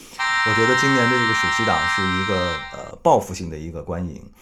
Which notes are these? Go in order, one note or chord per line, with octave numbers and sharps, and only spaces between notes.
G5 A#5 C6 D6 E6